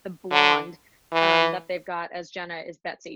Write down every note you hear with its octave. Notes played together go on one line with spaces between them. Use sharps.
D3
E3